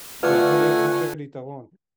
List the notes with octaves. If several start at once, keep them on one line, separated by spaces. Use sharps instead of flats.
D3 A3 F4 B4 D5 F#5 G#5 D6